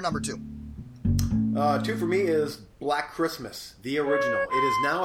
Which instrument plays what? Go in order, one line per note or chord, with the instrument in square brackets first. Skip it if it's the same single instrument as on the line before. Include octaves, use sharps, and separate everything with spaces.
[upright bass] D1
B2
F#1 A#2
A2 C#4
[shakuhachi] C#5
C6